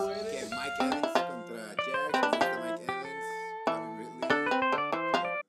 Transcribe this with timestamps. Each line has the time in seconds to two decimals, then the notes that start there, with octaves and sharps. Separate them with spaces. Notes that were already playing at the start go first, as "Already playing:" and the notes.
Already playing: G3 G4 E5
0.52 F5
0.80 C4
0.92 D4
1.03 E4
1.15 F3 F4
1.79 D5
1.94 C5
2.09 C4 B4
2.23 D4
2.33 E4
2.41 F3 F4 G4
2.57 E4
2.89 G4
3.05 A4
3.67 E3 E4
4.22 E4
4.30 D3 D4 A4
4.46 C4 B4
4.62 C5
4.72 D3 D4
4.78 D5
4.92 E3 E4 C5
5.14 F3 F4
5.25 D5